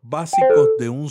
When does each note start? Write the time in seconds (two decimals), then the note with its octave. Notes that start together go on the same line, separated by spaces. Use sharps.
0.33 G5
0.41 C5
0.50 A4